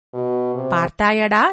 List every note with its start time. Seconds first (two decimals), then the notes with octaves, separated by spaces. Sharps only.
0.13 B2
0.55 C3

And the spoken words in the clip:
பார்த்தாயடா